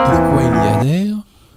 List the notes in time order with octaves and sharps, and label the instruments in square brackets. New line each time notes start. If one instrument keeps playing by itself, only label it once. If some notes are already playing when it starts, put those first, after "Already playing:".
Already playing: [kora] A#3 C4
[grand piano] E2 E3
E1
E2 E3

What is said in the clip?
Pourquoi il y adhère?